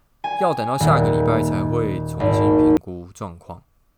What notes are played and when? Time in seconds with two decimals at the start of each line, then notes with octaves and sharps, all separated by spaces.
0.24 G#5
0.80 D#1
2.20 G#1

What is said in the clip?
要等到下个礼拜才会重新评估状况。